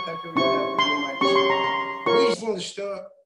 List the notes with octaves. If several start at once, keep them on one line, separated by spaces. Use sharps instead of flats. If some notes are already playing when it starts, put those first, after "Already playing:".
Already playing: C#6
C#4 E4 G4 C5 C#6
C6
C#4 G4 C#5 C#6
C6
A#5
C6
F4 A#4 C#5 C#6